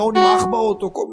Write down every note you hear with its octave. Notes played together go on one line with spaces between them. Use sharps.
F#4